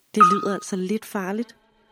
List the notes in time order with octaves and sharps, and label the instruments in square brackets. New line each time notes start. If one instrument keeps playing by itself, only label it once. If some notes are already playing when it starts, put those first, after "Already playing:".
[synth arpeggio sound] D#6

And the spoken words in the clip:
Det lyder altså lidt farligt.